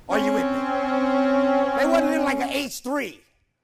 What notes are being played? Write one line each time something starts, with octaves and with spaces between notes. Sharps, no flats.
C4 C#4